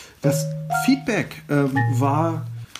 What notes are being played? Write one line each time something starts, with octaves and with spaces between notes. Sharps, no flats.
D#3 C#5
F5 F#5 A#5 F6
A#2 G#5 A6 A#6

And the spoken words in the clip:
Das Feedback ähm, war